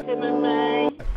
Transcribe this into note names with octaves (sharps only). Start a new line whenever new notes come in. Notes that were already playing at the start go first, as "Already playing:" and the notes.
Already playing: D2 D3
C#4
B3 D4